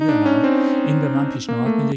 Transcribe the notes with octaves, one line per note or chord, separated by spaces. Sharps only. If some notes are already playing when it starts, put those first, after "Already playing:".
Already playing: D#4
D4
C#4
C4
A#3
A3